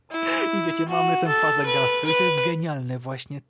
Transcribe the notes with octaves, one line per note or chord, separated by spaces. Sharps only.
E4
F#4
A4
B4
B4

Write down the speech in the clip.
I wiecie, mamy tę fazę gastro i to jest genialne właśnie.